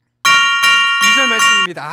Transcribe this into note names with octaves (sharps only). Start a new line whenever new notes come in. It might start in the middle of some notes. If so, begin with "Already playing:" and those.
C#6 F6 A#6 D7 F7
C#6 F6 A#6 D7 F7
C#6 F6 A#6 D7 F7
C#6 F6 A#6 D7 F7